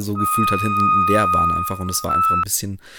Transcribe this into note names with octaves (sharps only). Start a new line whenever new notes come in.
D#6
E6